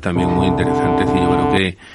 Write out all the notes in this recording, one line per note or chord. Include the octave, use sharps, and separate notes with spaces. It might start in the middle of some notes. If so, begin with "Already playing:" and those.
C2 D3
C2
C2 D3
C2
C2 D3
C2